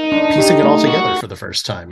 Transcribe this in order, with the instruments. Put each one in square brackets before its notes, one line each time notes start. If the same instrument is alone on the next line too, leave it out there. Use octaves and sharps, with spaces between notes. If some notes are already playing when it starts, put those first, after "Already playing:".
Already playing: [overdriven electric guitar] D#4 [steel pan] A#4
[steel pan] D4
G4
A3
[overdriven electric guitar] F#4 [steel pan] A#4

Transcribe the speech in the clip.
piecing it all together for the first time.